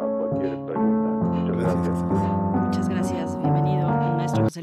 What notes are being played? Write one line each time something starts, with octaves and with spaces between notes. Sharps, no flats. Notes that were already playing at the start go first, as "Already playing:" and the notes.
Already playing: A3 C#4
C#3
A3
F2
F2
G2
B3
F#2
D3
A#3
A2